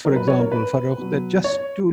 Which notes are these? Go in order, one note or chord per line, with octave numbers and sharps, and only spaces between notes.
B2 F#3 A#4
B4
C#5
A#4
B4
B2 F#3
C#5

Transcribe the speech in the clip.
for example, Farrukh, that just to